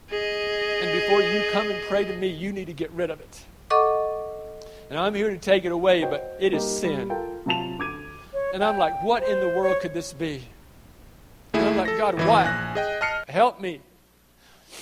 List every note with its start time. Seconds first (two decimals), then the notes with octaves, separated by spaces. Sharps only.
0.10 G#4 D#5
3.70 A4 D#5 F#5 C#6 D6
6.02 F#4 C5 C#5 D#5 G5
6.52 G3 A#3 D#4 G4
6.85 G3
7.09 F4 A4 A#4 G5
7.46 C3 F#3 F4 A5 E7 F7
7.79 D2 D6 G#6 D#7
8.34 C#5
8.60 G5
9.19 C5
9.62 C#5
11.54 D#2 A3 E4 G#4 E5
11.85 A4 A#6
12.17 G1 E3 E4
12.43 A#1 G#5 F#6 A#6
12.75 G#4 D#5 G5
13.01 D#5 A5 F6 C7 C#7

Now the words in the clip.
And before you come and pray to me, you need to get rid of it. And I'm here to take it away, but it is sin. And I'm like, what in the world could this be? And I'm like, God, what? Help me.